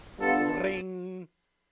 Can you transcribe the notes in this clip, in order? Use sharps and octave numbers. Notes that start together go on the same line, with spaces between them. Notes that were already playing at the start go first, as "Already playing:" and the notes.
G3 B3 D4 F4 A4